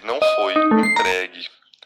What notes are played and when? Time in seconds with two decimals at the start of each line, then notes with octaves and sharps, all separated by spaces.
0.22 D#5
0.56 D#4
0.71 A3
0.83 C7
0.96 A#5